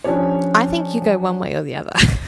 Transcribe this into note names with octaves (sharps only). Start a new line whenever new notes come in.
F3 C#4 D4 G4 C#5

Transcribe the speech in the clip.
I think you go one way or the other.